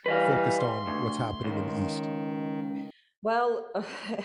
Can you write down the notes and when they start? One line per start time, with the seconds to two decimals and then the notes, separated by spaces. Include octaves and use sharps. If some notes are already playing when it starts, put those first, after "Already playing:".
0.06 E3 G3 B4 D#5 F5
0.59 C6
0.87 D2
1.44 C#2 D#3